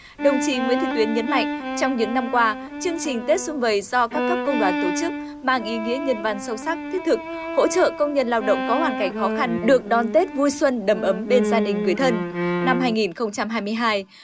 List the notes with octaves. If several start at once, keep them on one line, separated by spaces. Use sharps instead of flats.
D4
C4
D4
D4
C4
C4
D4
B3
B3
D4
E4
C4
D4
E4
C4
A3
F3
G#3
D4
A3
G#3
F3
F3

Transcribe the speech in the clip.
Đồng chí Nguyễn Thị Tuyến nhấn mạnh, trong những năm qua, chương trình Tết Xuân Vầy do các cấp công đoàn tổ chức mang ý nghĩa nhân văn sâu sắc, thiết thực, hỗ trợ công nhân lao động có hoàn cảnh khó khăn được đón Tết vui xuân đầm ấm bên gia đình người thân năm 2022,